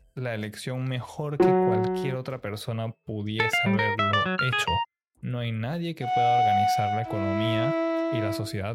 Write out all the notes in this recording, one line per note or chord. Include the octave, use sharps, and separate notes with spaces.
F#3
A4
F5
G3
A#4
E5
D5
F#3
F6
G#4
A#5
F#5
E4